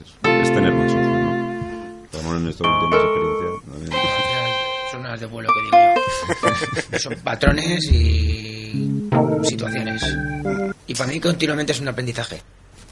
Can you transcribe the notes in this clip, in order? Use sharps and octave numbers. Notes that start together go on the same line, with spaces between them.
C3 A3 F4 A4
G#2 C#6 D7 G7
G#3 A4 A#4 C#7
C5 G5
D6
F4
C5
C6
D5
D#3
D#2
C#3 G#3
A2 C3 D#3 A#3 D#4 A4 A#4
G5
C2 D3 G#6
G3 F5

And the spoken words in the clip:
es, tener más ojo, ¿no? Ramón en esto como tiene más experiencia. al final son las de vuelo que digo yo. son patrones y situaciones. Y para mí continuamente es un aprendizaje